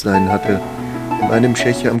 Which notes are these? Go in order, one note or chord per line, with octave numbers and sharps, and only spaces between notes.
A3 A5
A3 F#5
B2 E5
C#2
B2
E4
E4 A5
B2 F#5
E5
F#3 E5
C#4 E5
B2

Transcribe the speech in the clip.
sein, hat er dem einen Schächer am